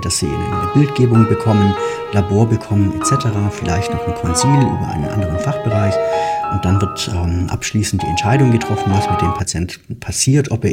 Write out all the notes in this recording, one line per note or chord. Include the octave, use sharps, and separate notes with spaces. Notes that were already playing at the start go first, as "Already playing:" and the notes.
Already playing: C#6
G#4
D#6
A#4 E6
G#4
A#4 E6
G#4
E4
D#4
E4 D#6
G#3
A#3
B3 D#6
A#5
G#5
G#5
G4 G5
D#5
D#5
D#5
G#4 D#5
E5
A#4
E5
G#5
E6
E6
D#6
G#5
D#4
G4 G5
G5
G#3 G#5
D#6
C#6